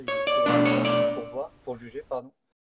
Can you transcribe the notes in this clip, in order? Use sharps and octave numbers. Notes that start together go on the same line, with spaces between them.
C#5
D5
B2 A3 D4 D5
C#5
D5